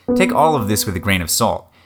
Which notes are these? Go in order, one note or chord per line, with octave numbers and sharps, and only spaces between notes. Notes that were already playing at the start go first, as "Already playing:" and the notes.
B3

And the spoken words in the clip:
take all of this with a grain of salt.